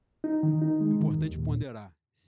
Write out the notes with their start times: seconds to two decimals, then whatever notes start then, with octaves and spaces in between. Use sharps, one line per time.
0.24 D#4
0.43 D#3
0.62 D#4
0.81 G#3
1.00 D#3
1.19 D#2
1.38 A#2